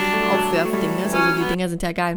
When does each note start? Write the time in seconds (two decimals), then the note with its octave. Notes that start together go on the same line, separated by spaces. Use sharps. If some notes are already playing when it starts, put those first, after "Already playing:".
Already playing: F#3 G3 D4
0.13 A3
0.33 F#3
0.65 A3
0.73 G3
1.04 E3
1.13 F#3 C#4
1.39 B3